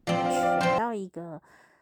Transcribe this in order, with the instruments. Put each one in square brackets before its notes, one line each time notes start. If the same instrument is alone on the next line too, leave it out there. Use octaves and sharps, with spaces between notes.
[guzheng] F3 C4 [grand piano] D5
[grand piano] F5
F5
D5
[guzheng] F3 C4 [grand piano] C5